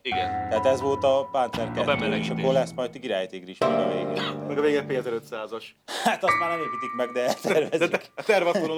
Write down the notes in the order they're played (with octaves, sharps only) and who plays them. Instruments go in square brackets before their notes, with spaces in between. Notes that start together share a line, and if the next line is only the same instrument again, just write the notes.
[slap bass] F2 G#2 [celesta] F#5
[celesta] B5
B5
[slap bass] A#1 D#2
[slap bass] E1 A1 A3 [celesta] C#7
[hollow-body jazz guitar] D2 G2 A#3 C5 E5
[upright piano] D6 A#6 B6 C#7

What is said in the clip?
igen. Tehát ez volt a Panther 2, és bemelegítés. akkor lesz majd királytigris még a végén. Tehát, Meg a végén P1500-as. hát azt már nem építik meg, de De tervezik. a tervasztalon